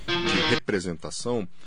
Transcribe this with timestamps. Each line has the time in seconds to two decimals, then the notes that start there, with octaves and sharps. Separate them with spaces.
0.09 F3
0.27 D#3
0.34 E3
0.42 D#3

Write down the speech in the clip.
de representação,